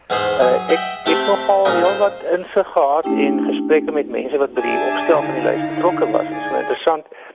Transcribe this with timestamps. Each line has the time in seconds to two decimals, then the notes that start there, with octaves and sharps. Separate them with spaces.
0.10 E2 G#2 B3 G#4 C5 C6
0.40 F#3 G#5 D#6
0.69 D#5 E5 F#5 G5
1.06 C3 A3 C4 G4 A4
1.65 C2 A#2 C#3 D#4 A#4 D#6
1.85 C5
3.03 A3 C#4 D4 E4 G4 G5
4.57 D4 G4 G#4 E5 G#5 A5
5.20 D3 D#4 E4 F5
6.30 G#4 D5 G#5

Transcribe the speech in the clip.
Uh, ek het nogal ja wat insig gehad en gesprekke met mense wat by die opstel van die lys betrokke was. Dit is baie interessant